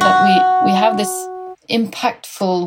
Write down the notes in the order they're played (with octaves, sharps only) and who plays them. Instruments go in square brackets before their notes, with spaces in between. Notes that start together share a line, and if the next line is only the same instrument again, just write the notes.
[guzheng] F#4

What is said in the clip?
that we we have this impactful